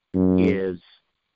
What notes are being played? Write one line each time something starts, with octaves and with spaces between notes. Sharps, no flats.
F#2